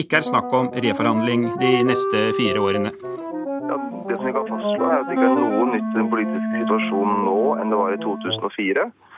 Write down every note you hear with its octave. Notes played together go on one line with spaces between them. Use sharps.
B2 B3
B3
B3
B3
B2 B3
C#4
D4
E4
B2 F4
F4
F#4
F#4
B2 G4
C3
F3
C3 F#4
E4
F3 D#4
C#4
C3 D4
C#4
F3 G3
G3
C3 G#3
A3
F3 A3
G#3
A#2 C4
C4
C#4
F3
C4
A#2 D4
C4
F3 B3
A3
A#2
F3
A#2
F3
A2 A3
A#3
A3
E3
A2
E3
A2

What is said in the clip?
det ikke er snakk om reforhandling de neste fire årene? Ja, det som vi kan fastslå er at det ikke er noe nytt i den politiske situasjonen nå enn det var i 2004.